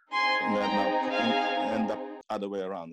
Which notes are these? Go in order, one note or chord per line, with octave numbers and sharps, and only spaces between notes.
C4 D#4 G#4 G#5 C6
G5 A#5
F5 G#5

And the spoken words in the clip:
And then up in end up other way around.